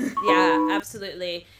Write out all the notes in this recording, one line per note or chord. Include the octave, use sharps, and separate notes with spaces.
C#6
D#4 B4 B5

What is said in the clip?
yeah, absolutely.